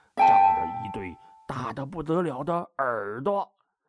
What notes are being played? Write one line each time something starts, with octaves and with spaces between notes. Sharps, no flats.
E5 G5 A5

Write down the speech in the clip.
长着一对。大的不得了的耳朵，